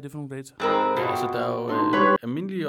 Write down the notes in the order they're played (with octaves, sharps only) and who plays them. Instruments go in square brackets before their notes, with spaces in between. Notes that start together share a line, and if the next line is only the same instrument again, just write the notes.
[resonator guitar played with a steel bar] G#2 C4 A#4 [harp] G#4 B5
[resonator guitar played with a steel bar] B2 [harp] F4 F#4 G5
[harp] D4 D#4 C6
[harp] G3 G4 [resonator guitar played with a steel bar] B4 C#5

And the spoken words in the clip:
det for nogle data? Ja, altså der er jo øh, almindelige